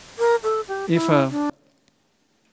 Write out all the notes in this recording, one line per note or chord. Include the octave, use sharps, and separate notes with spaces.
A#4
A4
G4
E4
D4